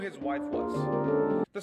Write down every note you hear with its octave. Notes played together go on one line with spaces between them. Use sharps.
D4
A#3 F4 G#4 A#4
D3 C4 G4 D5
G#3 A#4
C#4 D4 A4
F#3 A#3 G4